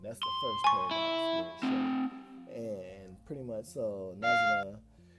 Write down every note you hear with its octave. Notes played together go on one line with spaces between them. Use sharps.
C6
G#5 C#6
E4
A3 C4
F5